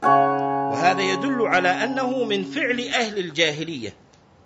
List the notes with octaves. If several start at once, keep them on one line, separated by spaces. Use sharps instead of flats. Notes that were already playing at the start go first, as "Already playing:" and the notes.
C#3 C#5 F#5 G#5